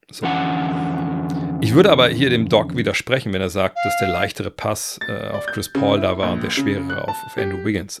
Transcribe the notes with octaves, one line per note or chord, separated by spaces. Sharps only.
F2 D3 E3 C#4 F#5
F5
A6
D5
G6
C#3
E4
A#1
C#3
C#3
F#6
A5
G4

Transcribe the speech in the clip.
So. Ich würde aber hier dem Doc widersprechen, wenn er sagt, dass der leichtere Pass äh, auf Chris Paul da war und der schwerere auf, auf Andrew Wiggins.